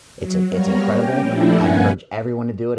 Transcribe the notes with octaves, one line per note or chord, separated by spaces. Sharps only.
F#3
G3 A#3 B3 A#4 C#5 A#5
C#4 G4 G5
A#2 F3 A3 D4 E4
G2 A#3 B3 C#4 F#5 G#5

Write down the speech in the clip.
It's, a, it's incredible. I encourage everyone to do it.